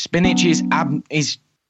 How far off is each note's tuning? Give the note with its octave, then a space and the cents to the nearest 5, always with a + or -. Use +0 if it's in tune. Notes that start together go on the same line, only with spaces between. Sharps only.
F#3 +0 B3 +0 D4 -35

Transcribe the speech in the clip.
Spinach is ab- is